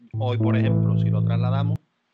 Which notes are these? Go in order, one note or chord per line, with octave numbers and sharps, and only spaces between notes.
A2
A2
E3